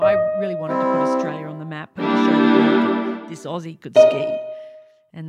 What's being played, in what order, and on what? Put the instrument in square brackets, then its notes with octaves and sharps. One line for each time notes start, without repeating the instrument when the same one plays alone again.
[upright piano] D#5
[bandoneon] G3 C4 E4
[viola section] G3 A#3 D4 E4
[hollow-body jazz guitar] D#5